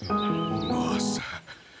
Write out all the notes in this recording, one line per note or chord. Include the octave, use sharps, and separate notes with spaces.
G#3 D#6
E3
A2
B3
G#3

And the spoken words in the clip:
Nossa,